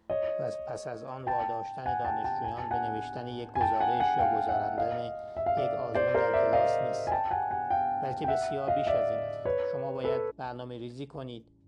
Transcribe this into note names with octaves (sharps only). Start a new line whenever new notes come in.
C#5 D#5
G5 A5
F#5 G#5
G5 A5
G5 A5
G#5
A5
F#5 G#5
G#5
G5 A5
F#5 G#5
F#5 G#5
F5 G5
E5 F#5
D#5 F5
E5
F5
D5 E5
C5 D5
A#4 C5
D5 E5
D#5 F5
G#5
G5 A5
F#5 G#5
F#5 G#5
F5 G5
G5
E5 F#5
D#5 F5
D5 E5
B4 C#5
A4 B4